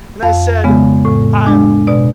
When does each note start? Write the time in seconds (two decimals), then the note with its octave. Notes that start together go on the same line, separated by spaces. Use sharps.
0.23 F2 F5
0.64 C#3 G#3 B3
1.05 A2
1.47 G#3 D4
1.87 B2 D5